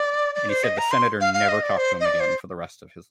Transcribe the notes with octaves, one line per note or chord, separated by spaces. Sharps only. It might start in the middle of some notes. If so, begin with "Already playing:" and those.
Already playing: D5
D5
C5
D#5
A#5
C6
F5
F5
D#5
D5
C5
D#5
D5
C5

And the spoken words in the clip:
and he said the senator never talked to him again for the rest of his